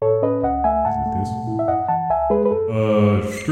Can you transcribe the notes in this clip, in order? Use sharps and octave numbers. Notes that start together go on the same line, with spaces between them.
A2 A4 C#5
C#4 B4 D#5
C#2 D#5 F#5
A3 E5 G#5
G#2 F#5 A5
A3
B2
E4
E5
F#2 D#5 F#5
E3 F#5 A5
C#2 E5 G#5
G#3 G#4 B4
B4
F#2 A4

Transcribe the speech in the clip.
Is it this one? Uh,